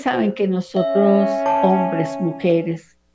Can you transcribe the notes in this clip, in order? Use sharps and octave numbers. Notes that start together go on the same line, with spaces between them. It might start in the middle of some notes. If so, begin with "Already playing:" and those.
C5
C#4 E5
C#5 A5 D6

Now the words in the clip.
saben que nosotros, hombres, mujeres,